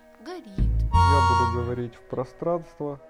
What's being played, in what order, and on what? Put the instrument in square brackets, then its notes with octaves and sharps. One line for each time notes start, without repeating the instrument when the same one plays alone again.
[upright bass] A1
[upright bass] F2 [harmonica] A#4 A#5 C#6